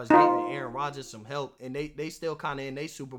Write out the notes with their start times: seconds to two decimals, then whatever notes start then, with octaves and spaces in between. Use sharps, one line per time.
0.10 D#4 F4